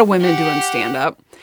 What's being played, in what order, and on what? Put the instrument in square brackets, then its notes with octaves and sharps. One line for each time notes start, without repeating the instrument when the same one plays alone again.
[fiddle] G4 F#5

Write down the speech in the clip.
of women doing stand up.